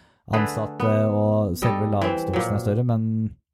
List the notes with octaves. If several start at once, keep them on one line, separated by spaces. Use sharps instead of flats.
D3 A3 G#4 B4
B3
G3 A4 D#5
E3 C4
A#2 F#3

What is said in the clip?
ansatte, og selve lagstørrelsen er større, men